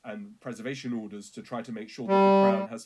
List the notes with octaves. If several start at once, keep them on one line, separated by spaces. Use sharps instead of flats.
G3